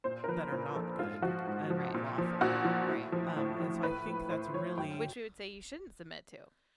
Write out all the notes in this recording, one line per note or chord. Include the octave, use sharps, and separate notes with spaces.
A#2 C5
A#4
F3 B4
A#2 C5
F3 A4
G#2 F4
F3 F#4
G#2
F3
A#2
F3
A#2 F#4
F3
A2
F3
A2
F3
A2 B4
F3
A2 C5
F3 C#5
F#2 G5